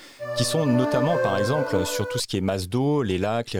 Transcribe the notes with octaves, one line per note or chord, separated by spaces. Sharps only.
B2 D5
D5
A3 D4
D5
B2 C5
A3 D4 B4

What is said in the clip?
qui sont notamment, par exemple, sur tout ce qui est masse d'eau, les lacs, les